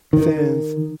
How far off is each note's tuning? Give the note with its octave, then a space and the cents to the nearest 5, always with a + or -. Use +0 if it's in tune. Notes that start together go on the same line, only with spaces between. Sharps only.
D#3 -15